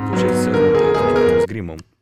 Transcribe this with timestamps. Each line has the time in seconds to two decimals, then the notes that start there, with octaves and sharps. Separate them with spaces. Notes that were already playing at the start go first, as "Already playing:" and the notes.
Already playing: G#2
0.13 F#3 B3
0.54 D3 A#4
0.75 G#4
0.94 G#3 B3 G#4
1.16 A#4